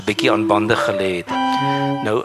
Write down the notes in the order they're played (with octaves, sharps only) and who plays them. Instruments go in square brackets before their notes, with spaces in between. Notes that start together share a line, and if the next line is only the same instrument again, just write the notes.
[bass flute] E4
D5
[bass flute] C4 [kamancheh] G5 B5
[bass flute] C#3